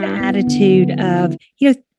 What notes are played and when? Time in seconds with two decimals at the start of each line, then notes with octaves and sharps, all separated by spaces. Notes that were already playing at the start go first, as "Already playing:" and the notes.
Already playing: E4
0.20 B3
0.47 D3
0.75 F#3
1.02 E4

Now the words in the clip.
the attitude of, you know,